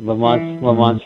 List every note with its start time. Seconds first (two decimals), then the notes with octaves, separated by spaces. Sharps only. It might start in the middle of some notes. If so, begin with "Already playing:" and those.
0.23 E3
0.67 A2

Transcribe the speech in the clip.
Lamont's Lamont's